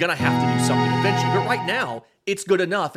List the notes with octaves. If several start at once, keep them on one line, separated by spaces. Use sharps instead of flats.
B2 E3 G#4 F#5 A#5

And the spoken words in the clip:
going to have to do something eventually. But right now, it's good enough.